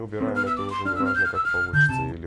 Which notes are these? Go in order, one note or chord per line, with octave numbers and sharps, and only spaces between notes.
C4
B3
F6
E6
D6
C6
D4 F6
E6
C4 F6
G6
F6
E6
F6
D3 G6
C3 A5